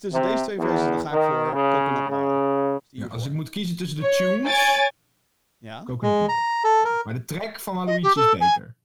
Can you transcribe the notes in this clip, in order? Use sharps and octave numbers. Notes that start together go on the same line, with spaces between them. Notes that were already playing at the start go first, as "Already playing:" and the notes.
C3
E2
D#3
C#3
C#3
C#5
C#5 G#5 A6 D7
G#3
A#5
A4
A#4
D#5
G4
A4
G#5